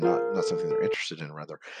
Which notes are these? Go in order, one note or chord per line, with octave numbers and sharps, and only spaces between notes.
F4 G#4 A#4 C5 F5
A4
A4